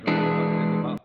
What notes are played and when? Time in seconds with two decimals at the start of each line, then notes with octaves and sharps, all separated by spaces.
0.07 E3 G#3 D4